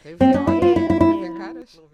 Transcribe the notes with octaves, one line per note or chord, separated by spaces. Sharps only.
C4
C#4
E4
F4
E4
E4
E4